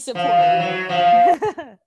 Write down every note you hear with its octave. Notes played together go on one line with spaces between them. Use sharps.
F3
E3
F#3
F3